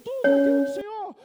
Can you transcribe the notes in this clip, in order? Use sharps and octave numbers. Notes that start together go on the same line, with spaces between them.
C#4 C#5